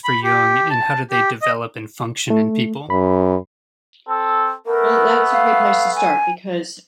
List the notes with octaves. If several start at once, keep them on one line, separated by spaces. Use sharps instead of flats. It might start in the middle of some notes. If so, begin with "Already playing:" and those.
B5
G4
A5
G4
D#5
A3
F#2 B5
C4 A4
A3 B3 A#4
F5
G#5